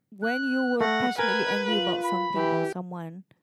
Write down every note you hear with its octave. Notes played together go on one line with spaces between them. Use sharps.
F#6
A3 F#5 A#6
A#4 B4 G#5 G#6
F4 F#7
B5
E3 G4